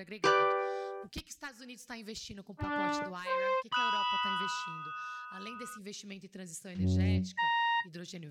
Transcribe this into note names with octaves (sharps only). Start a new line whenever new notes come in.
G4 B4 D5
D4
C5
B5 D#6 F#6 E7
F#2
A#5